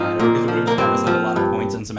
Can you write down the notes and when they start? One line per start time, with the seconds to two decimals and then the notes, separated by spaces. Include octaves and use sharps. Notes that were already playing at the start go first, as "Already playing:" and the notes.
Already playing: F3 C4 D#4 F4
0.19 A#2 A#3
0.48 F3
0.67 A#3
0.78 G2 C4
1.07 F3
1.36 G2